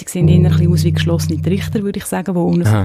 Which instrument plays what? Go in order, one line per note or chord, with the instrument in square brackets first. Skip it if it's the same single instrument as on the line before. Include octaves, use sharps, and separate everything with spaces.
[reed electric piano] F#2 D#3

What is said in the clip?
Die sehen eher ein bisschen aus wie geschlossene Trichter, würde ich sagen, die unten ah,